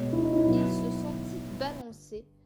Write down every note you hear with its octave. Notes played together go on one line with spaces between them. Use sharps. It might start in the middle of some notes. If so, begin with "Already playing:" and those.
Already playing: B2 G#3 B3 C#5
E4
D#4
E4
B2 F#3 B3 E4